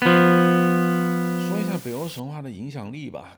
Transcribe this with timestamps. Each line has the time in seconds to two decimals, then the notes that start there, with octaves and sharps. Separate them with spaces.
0.02 F3 B3